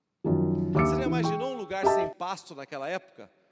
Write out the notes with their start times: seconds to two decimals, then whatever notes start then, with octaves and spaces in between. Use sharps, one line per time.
0.24 F#2 D#3 F3
0.75 D#2 E5 D6 E6 C#7
1.06 E3
1.24 G#4 G5 C#6
1.83 G4 D#5 E5 A5